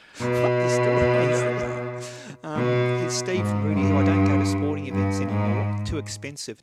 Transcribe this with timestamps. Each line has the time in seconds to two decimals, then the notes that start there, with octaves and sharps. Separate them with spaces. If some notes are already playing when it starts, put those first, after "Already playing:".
0.20 B2
2.56 B2
3.34 G#2
3.73 G2
4.91 G2
5.29 G#2